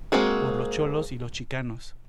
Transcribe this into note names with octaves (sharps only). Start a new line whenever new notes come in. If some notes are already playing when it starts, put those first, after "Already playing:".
G#3 A#3 C4 F#4 G#4